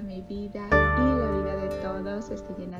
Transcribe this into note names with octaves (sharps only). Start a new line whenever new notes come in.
D2 G3 D4 A4 D5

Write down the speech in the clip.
mi vida y la vida de todos esté llena